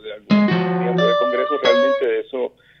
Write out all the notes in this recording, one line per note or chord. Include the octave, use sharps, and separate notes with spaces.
G#3
F3 F#4
D5
C#5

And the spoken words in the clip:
de algún miembro del Congreso, realmente eso